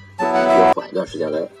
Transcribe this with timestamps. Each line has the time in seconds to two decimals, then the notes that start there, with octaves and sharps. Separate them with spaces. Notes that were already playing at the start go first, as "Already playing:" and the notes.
0.19 F#3 B3 E4 A5
0.34 F#5
0.49 E5